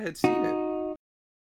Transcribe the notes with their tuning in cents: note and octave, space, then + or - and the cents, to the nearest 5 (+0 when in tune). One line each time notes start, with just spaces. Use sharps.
D#4 +0 F#4 -25